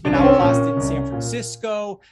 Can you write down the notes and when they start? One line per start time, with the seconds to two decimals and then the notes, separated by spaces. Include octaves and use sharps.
0.05 C2 D4
0.15 C#4
0.24 C4
0.34 C#4
0.40 A#2
0.77 C2
1.12 A#2